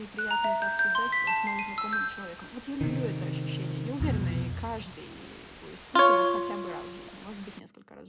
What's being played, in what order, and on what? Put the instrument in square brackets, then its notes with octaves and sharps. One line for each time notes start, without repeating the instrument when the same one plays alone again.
[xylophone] F#6
A#5
E5
G6
G6
C6
B6
A5
C7
D#7
E6
G6
[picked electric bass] C3 D#3
C2 F2 B2
[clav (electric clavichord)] F4 C#5